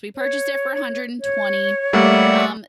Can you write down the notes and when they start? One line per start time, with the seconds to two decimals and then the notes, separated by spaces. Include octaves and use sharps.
0.16 C#5
1.20 C#5
1.93 G3 A3 A#3 D5 E5 F#5